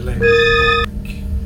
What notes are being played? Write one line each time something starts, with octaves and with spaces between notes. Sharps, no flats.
A#4 D#6 G#6 A6 D#7